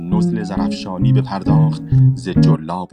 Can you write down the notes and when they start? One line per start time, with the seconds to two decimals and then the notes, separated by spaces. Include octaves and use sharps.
0.12 F3
0.57 G#3 C#4
1.02 C3
1.46 D#3 A#3 C#4
1.92 C3
2.36 D#3 A#3 C#4